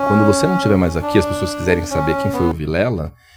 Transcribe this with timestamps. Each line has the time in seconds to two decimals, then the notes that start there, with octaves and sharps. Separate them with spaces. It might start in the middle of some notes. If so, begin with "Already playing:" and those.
Already playing: C#4
1.02 D4
1.90 C#4
2.33 B3